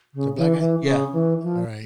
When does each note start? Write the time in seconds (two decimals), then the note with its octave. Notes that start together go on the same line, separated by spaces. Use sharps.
0.14 C#3
0.37 E3
0.59 E3
0.83 C#3
1.13 E3
1.43 F3